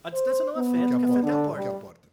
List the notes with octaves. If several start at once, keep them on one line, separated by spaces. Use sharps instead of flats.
C5
B3
D3
G3